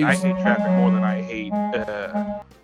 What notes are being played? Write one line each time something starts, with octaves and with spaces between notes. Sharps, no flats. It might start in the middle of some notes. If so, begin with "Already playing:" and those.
F#3
F#3
G#3
F#3
G#3
G#3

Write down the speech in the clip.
It I hate traffic more than I hate uh,